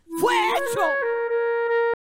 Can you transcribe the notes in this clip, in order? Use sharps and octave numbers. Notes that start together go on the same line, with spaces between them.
E4
F4
A#4
C#5
A#4
C#5
A#4
A#4
A#4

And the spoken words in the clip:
Fue hecho.